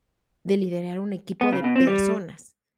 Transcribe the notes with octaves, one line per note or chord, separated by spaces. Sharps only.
B3
C#3
B2
C4
G3